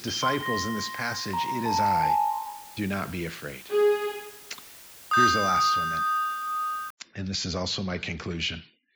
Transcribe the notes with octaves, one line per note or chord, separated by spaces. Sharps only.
G7
C6
A#6
A#5
A5
G#5
G#4
D#6 G6